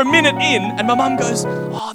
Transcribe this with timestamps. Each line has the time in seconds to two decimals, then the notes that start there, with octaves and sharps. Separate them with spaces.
0.06 B5
0.09 A#2 F#3 C#4 A#5
0.36 F#5
0.64 G#5
0.82 F#5
0.92 F#5
1.00 F5
1.18 C#3 F3 G#3 D#4 C#5
1.44 B4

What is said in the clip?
a minute in, and my mum goes, Oh,